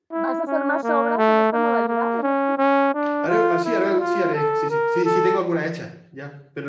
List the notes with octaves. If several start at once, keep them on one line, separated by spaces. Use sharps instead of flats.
E4
C#4
A#3
A3
A#3
A#3
C#4
C#4
D4
F4
E4
F4
A4
A#4
A4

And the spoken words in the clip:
¿Vas a hacer más obras en esta modalidad NFT? Haré, ah, sí, haré, sí, haré, sí, sí, sí, sí, tengo algunas hechas, ya, pero